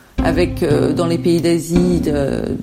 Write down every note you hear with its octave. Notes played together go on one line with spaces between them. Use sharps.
G#1 C#2 C4
B2 C4
D1 C#2 B3 C#4